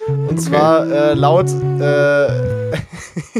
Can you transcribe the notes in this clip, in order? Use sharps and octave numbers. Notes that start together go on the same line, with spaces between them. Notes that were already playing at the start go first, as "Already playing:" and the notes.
Already playing: A4
C#3
E3 E4
C#4
E4
B2
C#3 F#4
C#3
C#3
A4
B2 B4
F#2
A2